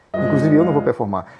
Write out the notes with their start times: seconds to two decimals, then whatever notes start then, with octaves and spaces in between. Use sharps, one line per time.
0.14 G2 F3 G#3 D#5
0.61 F5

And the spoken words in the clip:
Inclusive eu não vou performar.